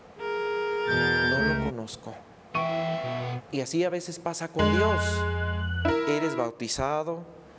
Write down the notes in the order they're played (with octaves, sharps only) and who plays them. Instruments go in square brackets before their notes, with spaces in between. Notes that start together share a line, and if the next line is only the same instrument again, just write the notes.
[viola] G#4 A#4
[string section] E2 B2 A6 [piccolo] G6
[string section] C#2 A3 [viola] A#4
[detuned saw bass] E3 [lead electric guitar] B3 G5 [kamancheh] E5 [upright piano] C#6 D#7
[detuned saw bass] B2
[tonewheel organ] F2 F#6 [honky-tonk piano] G#3
[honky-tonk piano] E4 A#4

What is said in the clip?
No lo conozco. Y así a veces pasa con Dios. Eres bautizado,